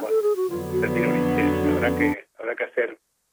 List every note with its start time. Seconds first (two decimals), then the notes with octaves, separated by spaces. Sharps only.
0.09 A4
0.22 G#4
0.36 F#4
0.49 F2 D3 F#3 B3 F4
0.73 F#4
0.96 F4
1.40 D4
1.62 D4
1.85 C#4
1.98 D4